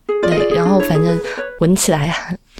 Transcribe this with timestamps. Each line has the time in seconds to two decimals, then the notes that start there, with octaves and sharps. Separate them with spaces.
0.09 G#4
0.23 F4 D5
0.32 D#5
0.37 G#4 D5
0.51 G#4
0.65 D4
0.80 E4 C#5
0.95 G#4
1.09 B4
1.24 B4
1.37 B4 C#5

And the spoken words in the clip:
那，然后反正闻起来很